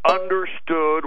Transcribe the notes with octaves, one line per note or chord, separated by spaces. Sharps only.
C#5